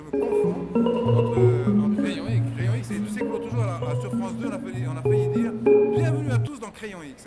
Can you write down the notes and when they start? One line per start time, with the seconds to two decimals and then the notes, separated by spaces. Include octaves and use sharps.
0.13 C#4 G#4
0.22 A#4
0.32 G#4
0.44 F3
0.75 A#3 A#4
0.86 B4
0.96 A#4
1.05 A#2 B4
1.19 A#4
1.37 A#2 F#4
1.67 G#3
1.98 C#4
2.28 A#2
2.60 A#2
2.90 G#3
3.21 C#4 A#4
3.51 A#2
3.82 B2 B4
4.13 A#3
4.43 C#4
4.74 B2
5.05 B2 G#4
5.36 A#3
5.66 C#4 G#4
5.97 B2
6.28 A#2